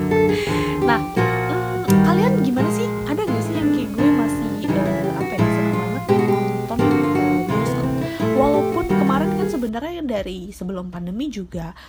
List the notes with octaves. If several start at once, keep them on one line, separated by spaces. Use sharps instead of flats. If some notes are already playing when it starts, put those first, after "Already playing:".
Already playing: F#2 D3 F#3 A#3
A4
G#4
D#2 D3 F3 G#4
G4
A#2 F3 A#3 F#4
G2 D#3 G3 A#3
A#2 F3 G#3
A2 E3 G#3 F4
E4
D#4
D4
C#4
F#2 C#3 F3 A#3 D4
D4
F2 C#3 E3 G3 D#4
E4
G4
F#4
A#2 F3 G#3 E4
F4
B2 G#3 G4
F#4
G4
G2 D3 F3 A#3 G4
F#4
F4
F#4
D2 C3 E3 G#3 F4
A#3
B3
C4
E4
A#2 F3 A3 E4
F#4
G4
F#4
G2 D#3 G3 A#3 F#4
F4
G4
G#4